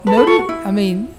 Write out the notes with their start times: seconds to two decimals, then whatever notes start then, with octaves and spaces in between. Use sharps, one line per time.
0.07 B4 A5
0.17 A4 B5
0.27 A4 C#6
0.39 F#4
0.49 E4